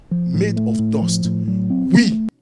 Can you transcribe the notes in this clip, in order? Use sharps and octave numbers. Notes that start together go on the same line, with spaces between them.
F3
A2
A3
A2
F3
A2
F#3
C4
A3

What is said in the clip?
made of dust, we